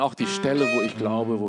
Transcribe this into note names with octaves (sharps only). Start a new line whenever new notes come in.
G3
D#5
A2